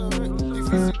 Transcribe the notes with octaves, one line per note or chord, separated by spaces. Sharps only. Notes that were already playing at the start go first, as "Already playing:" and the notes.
Already playing: F#3
C3
C3
F#3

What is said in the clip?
ve, difícil